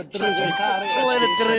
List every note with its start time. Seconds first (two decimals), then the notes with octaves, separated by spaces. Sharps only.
0.21 G5
0.84 A5
1.16 B5